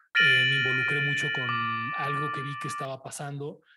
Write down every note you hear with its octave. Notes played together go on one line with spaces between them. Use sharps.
F6 A6 A#6 D7 D#7 F#7
D6